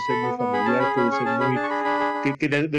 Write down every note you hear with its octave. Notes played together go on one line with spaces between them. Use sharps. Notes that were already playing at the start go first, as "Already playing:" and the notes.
Already playing: B5
A4
B3
B3
G#4 B5
C#4 A5
G#4 B5
C#4 B5
G#4 C#6
C#4 A5
G#4 B5
D4 A5
C#6
G#4 B5
D4 B5
G#4
D4